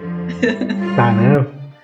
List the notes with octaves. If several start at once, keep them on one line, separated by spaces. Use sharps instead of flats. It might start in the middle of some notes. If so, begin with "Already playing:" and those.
Already playing: F2 D3 F3
A2 G3
F4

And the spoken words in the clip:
Tá, né?